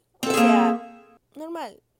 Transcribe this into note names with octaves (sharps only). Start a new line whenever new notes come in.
A#3 C4 G#4 A4 E5